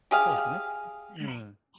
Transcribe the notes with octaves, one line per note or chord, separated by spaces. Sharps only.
G4 G#4 F5